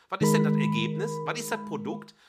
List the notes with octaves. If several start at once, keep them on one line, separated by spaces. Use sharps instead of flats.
D#3 G#3 A#4 B5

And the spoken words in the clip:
Was ist denn das Ergebnis? Was ist das Produkt?